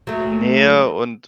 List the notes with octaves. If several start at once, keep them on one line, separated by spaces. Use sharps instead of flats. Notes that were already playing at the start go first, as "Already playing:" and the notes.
F#3 A3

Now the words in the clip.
Nähe und,